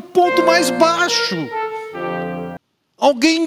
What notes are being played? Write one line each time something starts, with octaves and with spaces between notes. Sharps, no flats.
A#2 F3 C5
A#4
A4
F2 D3 F3 G4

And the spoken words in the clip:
ponto mais baixo. Alguém